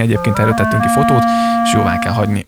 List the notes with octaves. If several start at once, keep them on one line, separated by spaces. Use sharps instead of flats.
F3
G3
A#3
A3
A#3